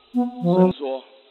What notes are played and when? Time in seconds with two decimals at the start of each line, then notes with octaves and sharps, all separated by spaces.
0.14 B3
0.42 F3
0.53 F#3